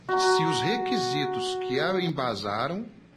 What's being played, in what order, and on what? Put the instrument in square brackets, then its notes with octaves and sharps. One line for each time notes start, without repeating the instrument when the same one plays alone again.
[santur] F#4 A#5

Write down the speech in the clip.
se os requisitos que a embasaram